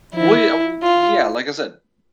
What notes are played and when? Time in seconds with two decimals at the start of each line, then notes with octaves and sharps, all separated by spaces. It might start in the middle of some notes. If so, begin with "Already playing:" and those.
0.15 E4
0.82 F4